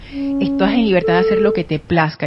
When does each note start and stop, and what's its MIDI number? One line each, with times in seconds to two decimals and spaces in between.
0.12 0.91 61
1.03 1.59 69